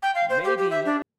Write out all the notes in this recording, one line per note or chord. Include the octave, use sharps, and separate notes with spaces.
G5
F5
C5
G4
G4
E5
D4